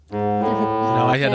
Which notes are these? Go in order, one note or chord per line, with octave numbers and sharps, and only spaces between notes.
G#2
A2